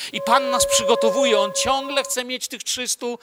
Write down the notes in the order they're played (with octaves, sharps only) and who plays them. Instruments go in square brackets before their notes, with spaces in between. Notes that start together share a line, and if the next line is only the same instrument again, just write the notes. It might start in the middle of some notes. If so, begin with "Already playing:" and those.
[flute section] C#5 C6